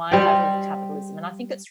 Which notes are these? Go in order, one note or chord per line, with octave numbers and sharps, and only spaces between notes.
G3 C5 D#5 G5